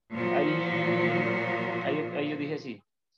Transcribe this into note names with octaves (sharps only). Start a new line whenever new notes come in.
A#2 F3 F#3